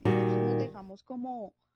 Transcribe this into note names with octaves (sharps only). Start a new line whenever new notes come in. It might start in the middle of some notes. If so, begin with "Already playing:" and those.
A#2 D#3 G3 F#4